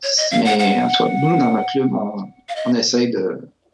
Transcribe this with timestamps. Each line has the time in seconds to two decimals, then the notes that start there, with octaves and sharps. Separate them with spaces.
0.03 C#5
0.17 D#5
0.31 F5
0.45 F#5
0.59 F#5
2.49 F5
2.56 D#5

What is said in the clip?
Mais en tout nous, dans notre club, on, on essaie de